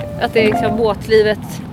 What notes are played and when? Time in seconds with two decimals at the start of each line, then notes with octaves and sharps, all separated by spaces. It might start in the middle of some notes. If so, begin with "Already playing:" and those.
Already playing: D5
0.38 A#2 A3 C4 D#5
0.54 F5